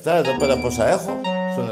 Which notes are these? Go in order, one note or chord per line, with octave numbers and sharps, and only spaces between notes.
B3 G#5 A#5
D#2 D7
C4
F#3 A#5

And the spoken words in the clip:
Εδώ πέρα πόσα έχω. Στον